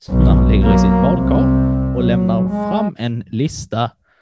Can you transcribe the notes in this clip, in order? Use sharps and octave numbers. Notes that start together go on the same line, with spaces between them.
B1
F#3 A#3
C2 C3
F#3
G#3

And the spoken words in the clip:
där han ligger i sitt badkar och lämnar fram en lista